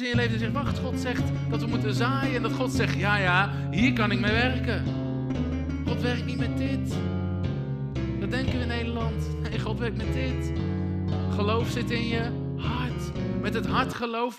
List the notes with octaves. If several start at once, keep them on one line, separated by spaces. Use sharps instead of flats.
C2 A#2 G3
F3
F3
F2 D3 F#3
C4
F2 C#3 C#4
C#4
D4
C#2 B2 C#4
C4
D2 C3 D4
C#4
F2 C#3 C4
F2 C#3
C2 B2 B3
A#3
A#3
E2 C3 A3
D2 C3
C4
D#2 D3 B3
C4
C#4
F2 D3 D4
C#4
C#4
E2 C3 C#4
G3
F#2 D3 F3
C#2 C3
C2 A#2 E3
E2 C3
D#2 D3 D#3
C2 B2
D#2 C#3 E3
E3
F#2 D3
F#2 D3
C2 A#2 D#3
F2 C#3
D2 C3 D#3
F3
C2 A#2 F#3
F2 D3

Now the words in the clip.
in je leven, dan zegt, wacht, God zegt dat we moeten zaaien. En dat God zegt, ja, ja, hier kan ik mee werken. God werkt niet met dit. Dat denken we in Nederland. Nee, God werkt met dit. Geloof zit in je hart. Met het hart gelooft